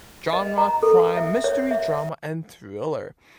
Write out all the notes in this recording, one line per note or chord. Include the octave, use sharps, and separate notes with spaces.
D#5
A#5
A4
E5
C#5
E5